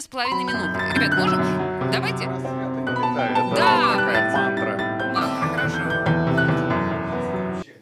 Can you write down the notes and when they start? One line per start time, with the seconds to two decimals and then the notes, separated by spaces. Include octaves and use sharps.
0.25 C6
0.31 F#3 B5
0.48 G6
0.54 F#2
0.63 G6
0.74 F#2
0.79 A6
0.90 A6
0.96 D3 G6
1.12 F#6
1.17 F#3
1.27 E6
1.38 F#2
1.59 F#3
1.81 C3
2.02 F#3
2.24 C3
2.45 C4
2.65 C4
2.87 B2 F#6
2.96 B5
3.03 A5
3.08 B3
3.19 G5
3.29 B2
3.35 A5
3.51 G3
3.61 B5
3.67 A5
3.72 B3
3.83 D6
3.94 G3 F#6
4.15 A2 A6
4.35 G3 G6
4.57 A2 A6
4.78 A2 A6
5.00 C4 G6
5.16 D6
5.21 A2 E6
5.42 E2 D6
5.57 F#6
5.64 E2
5.74 G6
5.85 E3
5.90 G6
6.06 E2 G6
6.27 C3
6.37 F#6
6.48 E2
6.70 F#2
6.91 F#2
7.12 B3
7.33 F#3